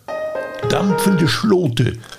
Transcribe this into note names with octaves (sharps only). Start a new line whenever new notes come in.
D#5
C5
G#4
A#4